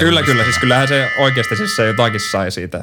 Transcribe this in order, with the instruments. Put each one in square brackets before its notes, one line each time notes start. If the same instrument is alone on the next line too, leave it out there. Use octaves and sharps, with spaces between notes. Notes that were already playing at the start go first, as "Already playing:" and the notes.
[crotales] D#6 E6 A6 B6 C7 D7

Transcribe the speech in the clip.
Kyllä, kyllä. Siis kyllähän se oikeasti siis se jotakin sai siitä.